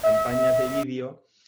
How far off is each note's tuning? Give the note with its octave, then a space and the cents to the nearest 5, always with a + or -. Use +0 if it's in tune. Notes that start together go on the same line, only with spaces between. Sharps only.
E5 -35